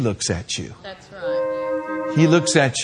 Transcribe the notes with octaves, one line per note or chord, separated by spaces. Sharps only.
D#4 C5